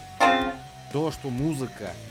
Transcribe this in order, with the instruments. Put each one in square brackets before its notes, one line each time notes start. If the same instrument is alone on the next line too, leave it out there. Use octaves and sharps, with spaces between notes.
[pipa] C#3 F3 C4 F4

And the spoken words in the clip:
То, что музыка